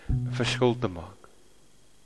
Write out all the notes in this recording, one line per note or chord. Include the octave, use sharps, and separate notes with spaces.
B2 B3